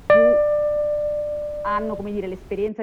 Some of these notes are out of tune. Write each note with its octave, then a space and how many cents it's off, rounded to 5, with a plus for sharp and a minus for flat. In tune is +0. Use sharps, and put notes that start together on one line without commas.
D5 +20